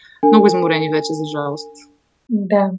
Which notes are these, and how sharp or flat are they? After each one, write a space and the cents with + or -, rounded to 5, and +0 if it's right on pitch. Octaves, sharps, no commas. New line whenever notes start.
D4 -15 A#4 -45 G#5 -15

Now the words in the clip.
много изморени вече, за жалост. Да,